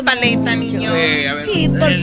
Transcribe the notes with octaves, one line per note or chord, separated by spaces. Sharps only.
A2 E3 G#3 C4
E2 C#3 F#3 B3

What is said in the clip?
una paleta, mucho. niño. Sí, a ver. Sí, por